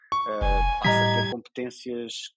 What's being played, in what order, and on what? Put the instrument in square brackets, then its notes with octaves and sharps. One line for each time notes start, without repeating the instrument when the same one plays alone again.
[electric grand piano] C#6
[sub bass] F1 [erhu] G#5
[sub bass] A2 [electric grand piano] G3 [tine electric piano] D#5 A#5 B6 [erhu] G#6